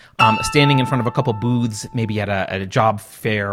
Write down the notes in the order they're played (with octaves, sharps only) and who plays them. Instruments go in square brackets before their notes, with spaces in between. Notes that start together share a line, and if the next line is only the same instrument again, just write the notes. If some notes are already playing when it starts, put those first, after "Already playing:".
[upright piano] A5 E6 E7 F7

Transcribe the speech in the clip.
um, standing in front of a couple booths, maybe at a, at a job fair